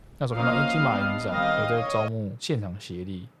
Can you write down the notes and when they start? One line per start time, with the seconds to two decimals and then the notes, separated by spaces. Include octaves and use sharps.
0.34 F3 A#3 C#4 D#5 F5
0.82 G3 B3 D4
1.30 D#3 G3 C4 D#5 F5
1.78 C#5 D#5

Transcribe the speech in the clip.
那时候看到哎金马影展有在招募现场协力。